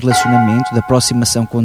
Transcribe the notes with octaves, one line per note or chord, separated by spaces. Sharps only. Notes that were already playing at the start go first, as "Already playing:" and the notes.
F#5 G#5 C6 F6 B6